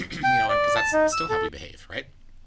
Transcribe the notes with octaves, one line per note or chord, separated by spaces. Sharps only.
G5
D5
A5
D#4
E6
A4